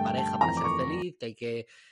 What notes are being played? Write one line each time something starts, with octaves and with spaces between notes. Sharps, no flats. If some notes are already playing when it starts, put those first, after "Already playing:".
Already playing: G2 D3 A3 G5 A5
A5
F2 E3 A3 A#5
D6
C#6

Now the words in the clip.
pareja para ser feliz, que hay que